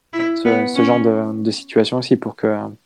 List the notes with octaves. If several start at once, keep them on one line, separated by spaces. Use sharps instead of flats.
E4
B3
C#4